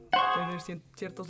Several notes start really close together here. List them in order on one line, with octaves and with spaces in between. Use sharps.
F#5 C5 C#6 G#4